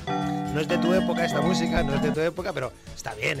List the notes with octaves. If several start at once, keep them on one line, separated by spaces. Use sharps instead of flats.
D3 F#3 D4 F#5
F#3 A#3 D4 F5
D#5
F5
F#5
F5
D3 F#3 A#3 F#5
G#5
G#5
F#5
F3 G#3 B3 D#5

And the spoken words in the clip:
No es de tu época esta música, no es de tu época, pero está bien,